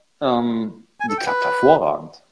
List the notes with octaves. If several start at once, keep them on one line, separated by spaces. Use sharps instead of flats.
G#5
A4
G5
B4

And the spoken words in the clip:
ähm, die klappt hervorragend.